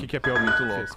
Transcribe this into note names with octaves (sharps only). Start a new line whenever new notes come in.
G#6
G#6
F#6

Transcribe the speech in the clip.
que, que a Piauí Muito louco. fez.